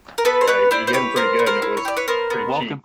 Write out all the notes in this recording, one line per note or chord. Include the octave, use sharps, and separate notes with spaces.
A#4
B3 A4 B4
C5
B3 B4 C#5
E4 C5 D5
C5
G4 B4 C#5
B3 A#4 C5
B3
A#4 C5
E4
C#5
G4 D5
B4 C#5
B3 A#4 C5
B3